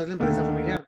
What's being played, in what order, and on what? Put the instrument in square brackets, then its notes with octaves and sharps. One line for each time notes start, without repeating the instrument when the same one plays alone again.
[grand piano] D#2 D3 A3 [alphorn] D#4